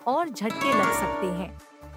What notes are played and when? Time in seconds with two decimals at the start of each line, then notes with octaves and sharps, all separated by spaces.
0.50 E4
0.61 C#5
0.72 D4
0.83 A#4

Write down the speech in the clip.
और झटके लग सकते हैं।